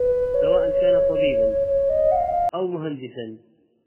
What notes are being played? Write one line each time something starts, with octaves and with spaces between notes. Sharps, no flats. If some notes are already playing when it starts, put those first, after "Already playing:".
Already playing: B4
C#5
C#5
D#5
F#5
F5